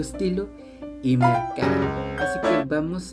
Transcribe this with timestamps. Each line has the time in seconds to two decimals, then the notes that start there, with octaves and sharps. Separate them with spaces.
1.21 F4 F5 B5
1.34 G5
1.62 F#2 C#3 F#3 G3
1.82 C#2
2.18 C#5 F#5 G6
2.43 A3 D4 E4 F4 C#5 E5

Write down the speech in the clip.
estilo y mercado. Así que vamos